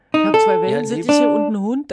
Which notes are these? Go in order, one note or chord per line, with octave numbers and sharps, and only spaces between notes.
D#4
A4
D4